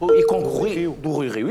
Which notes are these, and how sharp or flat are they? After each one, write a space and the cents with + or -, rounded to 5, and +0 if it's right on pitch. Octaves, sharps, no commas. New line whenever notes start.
A#4 -45